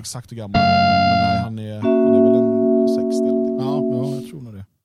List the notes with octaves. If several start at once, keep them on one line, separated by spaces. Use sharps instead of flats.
F#2 C#3 A3 F5
A#3 C#4 F#4 E5